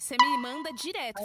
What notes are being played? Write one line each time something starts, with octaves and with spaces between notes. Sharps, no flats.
B5